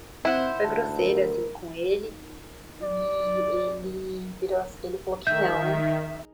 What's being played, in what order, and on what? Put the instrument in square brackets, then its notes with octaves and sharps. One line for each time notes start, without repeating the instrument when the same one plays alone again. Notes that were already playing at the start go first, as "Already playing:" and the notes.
[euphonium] C4 [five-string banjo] E4 [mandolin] C5 F#5
[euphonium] D2 [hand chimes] A5
[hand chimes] A#4
[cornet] D5
[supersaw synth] D#3 [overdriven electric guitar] E5 [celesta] G6